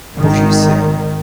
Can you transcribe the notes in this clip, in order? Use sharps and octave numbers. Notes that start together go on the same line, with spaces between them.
G#1 D#3